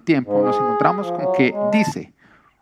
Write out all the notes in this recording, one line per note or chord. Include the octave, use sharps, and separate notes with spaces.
G#2
G#4
F3
F#3
G#3
A5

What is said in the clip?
tiempo, nos encontramos con que dice,